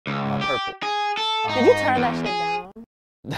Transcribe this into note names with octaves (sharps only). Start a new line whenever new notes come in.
C#2
G4
G#4
A4
D#4
E2
G#4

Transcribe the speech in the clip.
my purpose. Did you turn Um, that shit down?